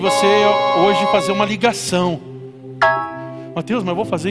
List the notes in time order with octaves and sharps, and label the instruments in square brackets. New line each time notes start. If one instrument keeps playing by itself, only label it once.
[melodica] G#3 C6 C#6 [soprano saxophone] C#5
[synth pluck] E5 G#5 A#5 C#6 E6 G#6